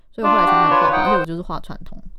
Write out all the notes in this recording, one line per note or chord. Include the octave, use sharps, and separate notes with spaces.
D4 F4
F#4 G4
F4 B4 C#5
D#4 F#5 G5
C5